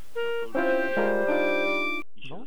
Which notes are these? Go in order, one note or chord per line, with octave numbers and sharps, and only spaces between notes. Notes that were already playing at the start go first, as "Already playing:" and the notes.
A#4
C4 C#4 E4 F4 G4 C5
G3 G#3 F4 A#4
D4 D#4 F4 D6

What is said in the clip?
no to ludzie to mieli też w dupie. I się No.